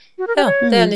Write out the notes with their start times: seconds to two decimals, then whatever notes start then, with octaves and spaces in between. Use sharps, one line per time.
0.18 F#4
0.27 A#4
0.36 G4
0.45 C#5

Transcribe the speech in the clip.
Ja, det er mm.